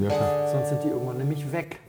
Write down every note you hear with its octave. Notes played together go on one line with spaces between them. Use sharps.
D3 G#4 F#5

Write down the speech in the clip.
müssen, ja. Sonst sind die irgendwann nämlich weg.